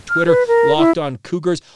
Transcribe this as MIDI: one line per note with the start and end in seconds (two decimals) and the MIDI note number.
0.09 0.22 89
0.26 0.46 71
0.47 0.73 70
0.77 0.91 64